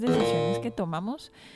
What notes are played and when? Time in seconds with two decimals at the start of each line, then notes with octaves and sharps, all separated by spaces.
0.07 E2
0.14 A2
0.20 A#2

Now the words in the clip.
decisiones que tomamos,